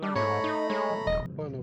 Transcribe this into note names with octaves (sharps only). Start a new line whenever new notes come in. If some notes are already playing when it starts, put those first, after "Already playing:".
G3 D4 G4
G#2 A3 C#5 A#5 B5
D#4
G#3 C#5
E1 D#5